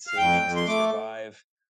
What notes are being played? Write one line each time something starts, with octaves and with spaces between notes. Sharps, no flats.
F5
F2 G5
F2
C6
A3 D6